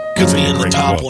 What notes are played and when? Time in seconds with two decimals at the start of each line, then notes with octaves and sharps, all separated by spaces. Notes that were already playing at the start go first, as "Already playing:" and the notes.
Already playing: D#5
0.16 F#2 C#3 F3
0.74 F5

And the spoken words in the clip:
Could That's be like in the top quote.